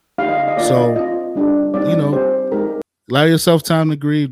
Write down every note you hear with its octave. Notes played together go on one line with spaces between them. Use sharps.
A#3 D#4 G4 F5
D#5
F5
D#5
A#3 F4 D5
D#5
C4 F4 D#5
G3 D4 G4
G3 C4 D#4 D5
C4 G4 C5
G#3 D#4 G4 A#4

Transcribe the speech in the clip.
Mhm. So, you know, allow yourself time to grieve.